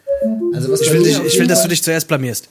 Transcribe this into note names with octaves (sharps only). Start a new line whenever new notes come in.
C#5
A3
F4
D#3
G4
A#4
F4
C#4
A#4
B3
E5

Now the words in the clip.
also was ich will, dich, ich will dass du dich zuerst blamierst.